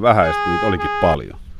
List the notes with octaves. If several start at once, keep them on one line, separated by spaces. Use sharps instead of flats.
G#4
G#4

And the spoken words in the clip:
vähän, kun niitä olikin paljon.